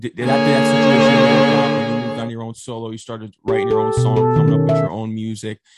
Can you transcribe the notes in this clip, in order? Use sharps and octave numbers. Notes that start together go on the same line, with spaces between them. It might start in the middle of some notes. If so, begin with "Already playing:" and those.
D3 A#3 G#4 C#5
G4
A4
B2
A4
D#3
C#4
E5